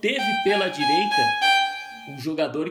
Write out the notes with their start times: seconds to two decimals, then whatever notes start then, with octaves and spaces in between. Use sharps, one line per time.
0.19 G5
0.49 G#5
0.80 G#5
1.11 G#5
1.42 G5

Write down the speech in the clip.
teve pela direita um jogador